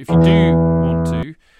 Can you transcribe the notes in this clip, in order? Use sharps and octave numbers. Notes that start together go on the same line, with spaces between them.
E2 E3